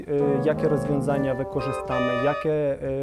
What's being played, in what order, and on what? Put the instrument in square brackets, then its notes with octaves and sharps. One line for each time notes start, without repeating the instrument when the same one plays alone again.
[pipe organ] D#3 G#3 A#3 [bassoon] B3 [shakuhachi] C#5
[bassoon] C4 [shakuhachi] C#5
[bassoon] G3 [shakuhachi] D5
[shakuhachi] A4 [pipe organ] C5 D#6
[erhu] D5 [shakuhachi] D#5 [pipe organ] D#6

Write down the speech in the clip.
jakie rozwiązania wykorzystamy, jakie